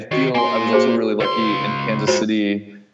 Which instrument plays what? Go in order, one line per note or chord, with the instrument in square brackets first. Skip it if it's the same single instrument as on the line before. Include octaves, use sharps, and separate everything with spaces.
[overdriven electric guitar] D#3 [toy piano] F#4 D#5
[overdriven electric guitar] A#3 C6 [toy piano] G#5
[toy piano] F#4 G#4 C5
[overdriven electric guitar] C#2 C6 [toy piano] B4 D5
[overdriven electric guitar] A2 G#3 [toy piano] F4 F#4 C5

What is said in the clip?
feel I was also really lucky in Kansas City.